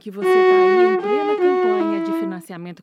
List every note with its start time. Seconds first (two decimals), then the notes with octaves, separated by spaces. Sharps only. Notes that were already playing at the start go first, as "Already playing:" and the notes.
0.24 F#4
1.02 G#4
1.41 F#4
1.80 E4